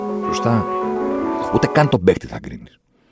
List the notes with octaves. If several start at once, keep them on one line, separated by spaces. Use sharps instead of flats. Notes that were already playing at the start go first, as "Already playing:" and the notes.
Already playing: G#3 B3 C#5
F#3
F#4
B3
C#5
F#3
A3 B4
C#4 G#4
D5
D4 E4
B4
G#4
D5